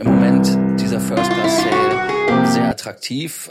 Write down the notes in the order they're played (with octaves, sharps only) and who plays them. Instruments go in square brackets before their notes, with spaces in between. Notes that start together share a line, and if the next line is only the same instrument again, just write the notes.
[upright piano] C2 C3 E3 G3 C4
[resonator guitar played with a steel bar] F4
F4
E4
F4
F#4
F#4
G#4
[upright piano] C3 F3 A#3 [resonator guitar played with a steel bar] G4